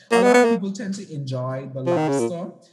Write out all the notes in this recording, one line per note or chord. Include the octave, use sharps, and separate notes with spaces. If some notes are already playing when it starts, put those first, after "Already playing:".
A#3
B3
B3
A#3
F3
D#3
C#3
A#2